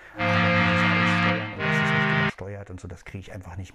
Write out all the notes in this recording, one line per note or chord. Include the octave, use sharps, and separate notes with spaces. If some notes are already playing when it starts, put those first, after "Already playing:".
G#2 F3 A#3
C3 D#3 G#3